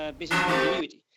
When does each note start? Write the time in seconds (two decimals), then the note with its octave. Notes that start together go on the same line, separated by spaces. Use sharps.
0.31 F3 F#3 D4
0.48 A3 A#3 C4 G4